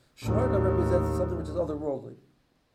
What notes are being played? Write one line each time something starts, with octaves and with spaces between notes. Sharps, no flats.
A1 D#2